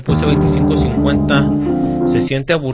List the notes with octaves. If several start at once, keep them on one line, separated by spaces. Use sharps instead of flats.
D#2
G3
D3
D#2
D3 G3
D2
D3 G#3
D2
D3 G#3
D3
F3 C4 F4
D3
F3 C4 F4